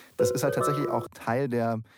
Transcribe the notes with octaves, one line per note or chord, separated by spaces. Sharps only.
F#4 B4 C5
A4 C#5
F#4 C#5 D#5 D6 E6
F4